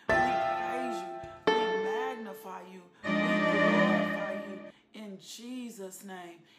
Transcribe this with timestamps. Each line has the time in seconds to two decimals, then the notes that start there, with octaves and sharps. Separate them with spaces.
0.09 F3 F4 E5 G5 A5 A6
1.47 A4
3.04 F3 G#3 D4 D#4 D5 D#5